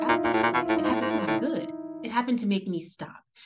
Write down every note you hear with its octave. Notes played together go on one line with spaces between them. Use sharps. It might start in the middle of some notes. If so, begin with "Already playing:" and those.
Already playing: D#4 E4
A#2 F4
A#2 F4
A2
E4
A#2
B2 F4
A2 E4
D#4
G#2
E4
A2
G#2
A2 D#4
G#2
A2 E4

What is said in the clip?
Absolutely. It happened for my good. It happened to make me stop